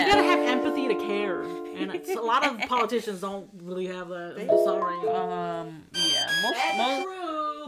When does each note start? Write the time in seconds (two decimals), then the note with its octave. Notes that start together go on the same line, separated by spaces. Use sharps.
0.13 D4 F4 A4 D#5 F#5
4.49 F4 G#4 B4 D#5 E5
4.82 C6
5.03 A4 F5
5.96 G6
6.29 G#6
6.58 G5